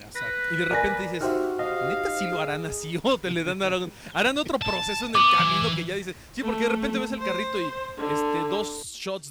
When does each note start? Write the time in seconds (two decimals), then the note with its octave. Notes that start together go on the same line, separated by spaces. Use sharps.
0.16 B4 A#6 B6
0.71 A#4 D5 G#5 A#6
1.21 D#4 F#4 G4 C5 E5 F6
1.59 D#5 F5
2.29 G#4
4.62 A5
5.15 B3 D6
5.39 E3
6.42 A3
7.19 C5
7.98 D3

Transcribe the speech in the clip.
Exacto. Y de repente dices, neta sí lo harán así o te le dan harán, harán otro proceso en el camino que ya dices, sí, porque de repente ves el carrito y este dos shots